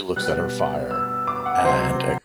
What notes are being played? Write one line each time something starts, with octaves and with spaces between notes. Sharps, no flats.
B2 G3 B3 F#6
E6
D6
F#5
C3 F#3 C4 C5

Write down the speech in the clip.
looks at her fire and it